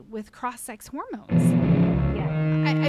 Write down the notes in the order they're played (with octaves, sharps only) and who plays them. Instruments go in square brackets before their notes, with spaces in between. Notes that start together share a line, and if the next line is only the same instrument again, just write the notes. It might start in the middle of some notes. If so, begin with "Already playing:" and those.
[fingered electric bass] B2 E3 F3 B3
A1 C#3 E3 F3
C#2
D#3